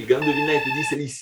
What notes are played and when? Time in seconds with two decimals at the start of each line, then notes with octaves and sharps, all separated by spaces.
0.22 A5